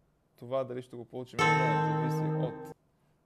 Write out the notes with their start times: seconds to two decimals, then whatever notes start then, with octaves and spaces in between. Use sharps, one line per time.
1.39 D#3 C4 A4